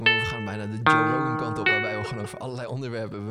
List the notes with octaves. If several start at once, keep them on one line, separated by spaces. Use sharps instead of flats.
A4
D#3
F#4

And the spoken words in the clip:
Maar we gaan bijna de Joe Rogan kant op... waarbij we gewoon over allerlei onderwerpen...